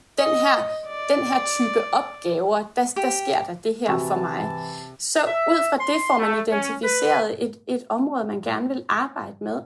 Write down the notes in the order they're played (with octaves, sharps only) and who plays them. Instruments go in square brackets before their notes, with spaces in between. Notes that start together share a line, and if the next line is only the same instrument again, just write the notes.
[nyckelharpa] D#5
D5
[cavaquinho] G4
[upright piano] C3 [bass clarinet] E3 [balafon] F#4 C#6 [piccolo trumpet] A5
[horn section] E5
C6
A3
C#4
B4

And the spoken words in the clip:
den her, den her type opgaver, der, der sker der det her for mig. Så ud fra det får man identificeret et, et område, man gerne vil arbejde med,